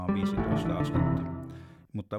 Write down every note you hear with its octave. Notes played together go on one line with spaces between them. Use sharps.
G3
G3
A1 A2 E3
D3
E3
D3
F1 F2 C3 E3